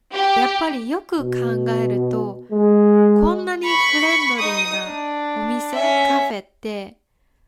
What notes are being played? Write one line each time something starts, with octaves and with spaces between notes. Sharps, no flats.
G4
B2
G#3
B5 C#6
D#4 D#6
D4
C#4 E5